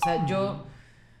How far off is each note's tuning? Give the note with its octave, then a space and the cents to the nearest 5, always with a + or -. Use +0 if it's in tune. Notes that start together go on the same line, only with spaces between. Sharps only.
G5 +45 C#6 +0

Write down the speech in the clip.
sea, yo,